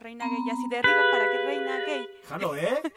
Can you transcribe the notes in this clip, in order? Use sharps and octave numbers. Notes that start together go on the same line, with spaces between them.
B3 C4 A#5
G4 G#4 B4 F5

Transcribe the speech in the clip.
reina gay. Así de arriba, ¿para qué reina gay? Jalo, ¿eh?